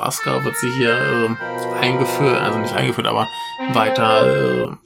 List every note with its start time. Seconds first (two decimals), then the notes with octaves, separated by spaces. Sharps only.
0.18 A4
0.50 A#4
0.86 C5
1.40 B2 F3 A#4 G5 B5
3.21 A#5
3.58 C4
4.06 C5